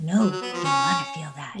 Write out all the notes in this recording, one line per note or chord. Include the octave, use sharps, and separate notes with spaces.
F#3
F#3
B3
F3
C#4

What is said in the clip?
No, you want to feel that.